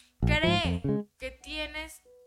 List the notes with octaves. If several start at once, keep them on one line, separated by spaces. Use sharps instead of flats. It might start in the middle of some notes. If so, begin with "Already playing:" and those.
A#1
G#2 F3
F2
C#3 G#3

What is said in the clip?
cree que tienes